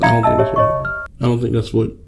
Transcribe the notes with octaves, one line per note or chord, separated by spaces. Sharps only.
E5 F5 A#5 B5 G#6 C#7
D#5 E5 A5 E6
G4 C#5 E5
C#5 D#5 C#6
F6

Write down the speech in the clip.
I don't think that's what happened. I don't think that's what